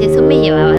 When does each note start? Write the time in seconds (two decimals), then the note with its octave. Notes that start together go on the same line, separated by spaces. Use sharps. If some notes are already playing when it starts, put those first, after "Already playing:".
Already playing: D#2
0.12 D#3
0.50 D#2